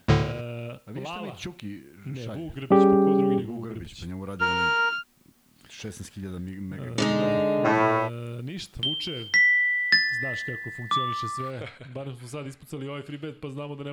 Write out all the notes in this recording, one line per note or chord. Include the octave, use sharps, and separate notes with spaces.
D2 A2 D3
G3 C#4 G4 G#4
A#4 F6
D3 G#3 D#4
A2
G7
B6
A6
D6